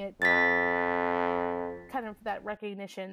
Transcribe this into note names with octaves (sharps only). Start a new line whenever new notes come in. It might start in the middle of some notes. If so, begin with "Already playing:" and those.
F2 A6 B6